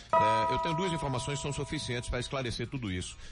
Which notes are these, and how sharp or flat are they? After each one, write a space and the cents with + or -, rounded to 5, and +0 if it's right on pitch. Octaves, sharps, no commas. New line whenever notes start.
E5 -10 B5 -25 D#6 +20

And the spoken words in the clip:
É, eu tenho duas informações que são suficientes para esclarecer tudo isso.